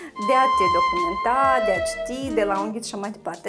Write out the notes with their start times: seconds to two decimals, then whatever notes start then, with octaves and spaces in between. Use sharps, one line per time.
0.20 C6
1.36 E5
2.28 D#4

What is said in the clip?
de a te documenta, de a citi, de la un ghid și mai departe.